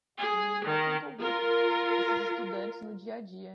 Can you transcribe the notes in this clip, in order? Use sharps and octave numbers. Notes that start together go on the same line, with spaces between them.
G#4
D#3
F4 A#4